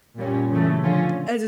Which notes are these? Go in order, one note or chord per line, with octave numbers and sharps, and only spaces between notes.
A#2 G3 C#4
C#3 E3 A3
D3 F3 C#4 F4